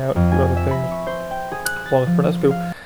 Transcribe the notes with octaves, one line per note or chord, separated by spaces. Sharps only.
F2
G#5
E5
B5
C#6
C5
G5
G#4
F#6
A6
F3
F5